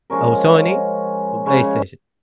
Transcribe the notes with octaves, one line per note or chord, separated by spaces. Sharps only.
F3 G#3 C#4 A#4
C#3 G#3 C#4